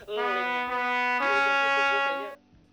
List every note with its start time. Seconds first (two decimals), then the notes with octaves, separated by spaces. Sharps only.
0.17 B3
0.69 B3
1.20 C#4